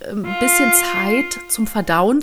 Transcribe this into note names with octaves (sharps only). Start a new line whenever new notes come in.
F4